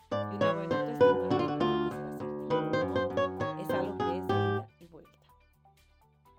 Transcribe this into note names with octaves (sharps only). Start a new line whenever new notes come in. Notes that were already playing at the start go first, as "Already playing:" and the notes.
G#2 D5
E3 C#5
D3 C5
F#2 B4
D3 F#4
F4
F#4
D2 F4
D2
D2
D#3 B4
C5
F#2
C5
F#2
C#5
D#3 C#5
F#2 C5
F#2 G#4
G#2 G4